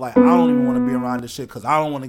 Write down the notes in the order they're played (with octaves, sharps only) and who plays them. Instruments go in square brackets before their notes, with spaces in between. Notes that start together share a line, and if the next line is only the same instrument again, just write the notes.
[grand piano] B3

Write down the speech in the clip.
Like i don't even want to be around this shit because i don't want to